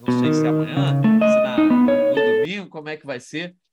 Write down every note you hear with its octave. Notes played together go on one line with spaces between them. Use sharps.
B2
D#3
C#3
A3
D#5
D#4
B3
C#5
A4